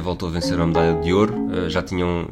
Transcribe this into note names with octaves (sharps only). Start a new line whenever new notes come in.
E3 C#4 C5
G#4 E5 G5 A#5
A3 C#4
A#4